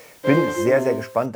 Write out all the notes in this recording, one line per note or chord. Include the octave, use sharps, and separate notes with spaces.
D3 C5
F3
D3
F3
D3
C3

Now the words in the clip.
Bin sehr, sehr gespannt.